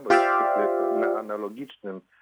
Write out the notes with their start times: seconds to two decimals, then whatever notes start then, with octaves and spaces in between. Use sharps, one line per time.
0.10 F4 G4 C5 D5 E5 F5